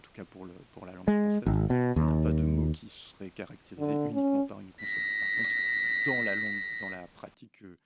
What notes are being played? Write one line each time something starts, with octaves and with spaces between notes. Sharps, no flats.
G#3
G#1
B2
D#2
D3
C#4
A#6 B6